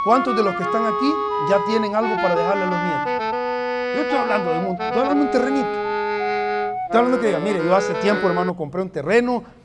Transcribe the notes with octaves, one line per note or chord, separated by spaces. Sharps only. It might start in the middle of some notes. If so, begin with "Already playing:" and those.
Already playing: C#6
F4
F#4 D6
F4
D6
F4 G#4 C#6
B5
G#5
F#4 A5
F4
G#4
D4
D4
B3
A3
B3
G#5
A5
F#5
F5
A3 F#5
B3
A3
F#3
G#3
G#5
A5
F#5
F3 F5
B4
D3 C#5
D5
D3 A4
F3 B4
G#3
A3
D3 F#3
G#4
A4